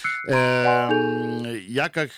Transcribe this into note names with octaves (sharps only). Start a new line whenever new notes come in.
E6 F#6 C7 C#7
A#5 C6 D7
D5 F#5 G#5 C6
D#4 G#4 A4 G#5 G6 F7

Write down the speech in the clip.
E, jaka,